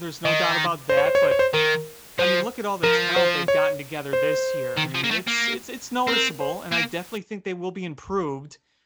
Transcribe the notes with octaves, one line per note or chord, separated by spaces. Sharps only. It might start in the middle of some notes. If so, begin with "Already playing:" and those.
D#3 D#5
C5
C#5
C5
C#5
C5
C#5
C5
D#3 A#4
F3 C5
F3 A#4
C5
C#5
C5
D#3
F3
A#3
A3
A#3
C4 A#4
C5
A#3